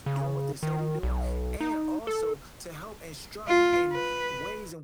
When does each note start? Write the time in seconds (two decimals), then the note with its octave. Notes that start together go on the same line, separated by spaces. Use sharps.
0.06 C#3
0.63 D#3
1.03 B1
1.61 D#4
2.07 A4
3.47 F4
3.93 B4